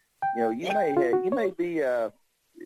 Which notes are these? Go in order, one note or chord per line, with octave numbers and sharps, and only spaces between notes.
G5
G5
F4
F#4
C#5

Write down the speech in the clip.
you know, you may have, you may be uh,